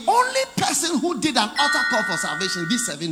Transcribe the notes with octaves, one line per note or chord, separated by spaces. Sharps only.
D6 F6 F#6 A#6 B6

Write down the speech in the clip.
only person who did an altar call for salvation these seven